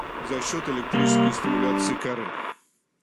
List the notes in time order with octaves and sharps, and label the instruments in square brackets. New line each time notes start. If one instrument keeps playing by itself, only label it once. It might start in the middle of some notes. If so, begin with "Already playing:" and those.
[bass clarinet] C3 [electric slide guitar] G3 A#3
[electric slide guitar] G3 [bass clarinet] D4